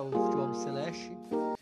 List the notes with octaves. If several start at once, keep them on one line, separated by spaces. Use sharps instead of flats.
G3 A#3 F4 G#4
A#3 D#4 G4 A#4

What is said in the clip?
o Futebol Celeste.